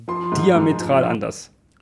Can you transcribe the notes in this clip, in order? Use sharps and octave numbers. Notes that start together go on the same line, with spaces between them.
F3 C6
G#2
G#2
F3